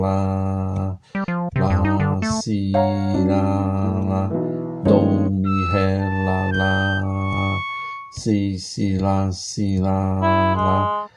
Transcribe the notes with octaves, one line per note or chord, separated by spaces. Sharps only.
G3
F3
C3
F2
D#4
D3
A3
C#5 F5 F#5 A#5
F#3 C#4 D4
A2
B1 E3
D#3 F3 G#3 A#3 C#4 C#5
E6
A5
G6
C#6
E4
G#3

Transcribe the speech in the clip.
lá, lá, si, lá, lá, do, mi, ré, lá, lá, si, si, lá, si, lá, lá,